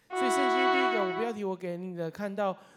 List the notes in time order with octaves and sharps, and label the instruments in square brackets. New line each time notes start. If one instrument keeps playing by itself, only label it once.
[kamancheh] E4 F#4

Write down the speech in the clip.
所以，圣经第一个我标题我给你的，看到